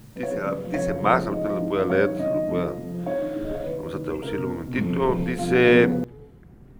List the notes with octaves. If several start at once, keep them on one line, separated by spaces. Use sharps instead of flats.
F#2 B4
C#5
C#3 F3 B4
F#2
C#3 F3
F2 C#5
C#3 F3
F2
C#3 F3
G#2 D#5
F3
G#2
F3
F#2 C#5
D#3
F#2 D#5
D#3
F2
F3
F2
F3
G#2 C#5
D#3
G#2
D#5
D#3 C#5
D#2 B4
D#3
D#2
D#3
C#2 A#4
B2
C#2
B2
F2
F3
F2
F3
F2 F4
C#3 F3 F#4
F2 B3
C#3 F3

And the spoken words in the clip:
dice, dice más, ahorita lo voy a leer, se lo voy a, vamos a traducirlo un momentito. Mm. Dice,